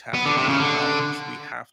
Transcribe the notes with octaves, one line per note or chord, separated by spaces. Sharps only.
B3
D3
C3
C#3
D3